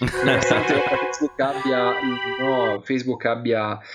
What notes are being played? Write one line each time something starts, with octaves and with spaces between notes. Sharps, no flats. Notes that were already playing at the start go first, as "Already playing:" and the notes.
F#4 B4 C5 G#5
G4 B5